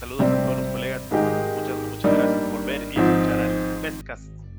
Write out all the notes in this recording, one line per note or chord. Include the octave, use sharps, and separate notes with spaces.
C3 G3 C4
G#2 D#3 G#3 D#4 G4
G2 G3 A#3 D#4
G#2 F3 C4